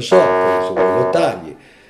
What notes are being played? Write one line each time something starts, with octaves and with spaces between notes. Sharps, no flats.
F#2
E2
F#2
E2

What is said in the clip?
so, poi se vuoi lo tagli,